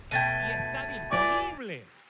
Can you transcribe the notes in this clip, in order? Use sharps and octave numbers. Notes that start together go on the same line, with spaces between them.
B2 A3 G5 G#6 A6 D#7
D5 G#5 D6